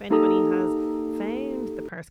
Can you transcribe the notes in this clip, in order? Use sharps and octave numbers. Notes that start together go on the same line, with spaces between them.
A#3 D#4 G4 A4 A#5 D#6